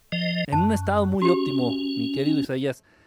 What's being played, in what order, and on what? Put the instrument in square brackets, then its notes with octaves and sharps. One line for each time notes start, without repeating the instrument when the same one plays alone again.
[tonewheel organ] F3 D#5
[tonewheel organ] F#2 [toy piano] A5
[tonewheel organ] C#4 [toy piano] F#4 G4